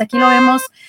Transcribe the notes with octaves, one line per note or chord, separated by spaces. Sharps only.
C5